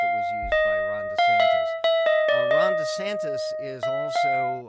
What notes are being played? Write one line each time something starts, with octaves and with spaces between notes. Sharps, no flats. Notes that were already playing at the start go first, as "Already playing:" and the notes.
Already playing: F5
D#5
F5
E5
E5
D#5
D5
D#5
E5
F5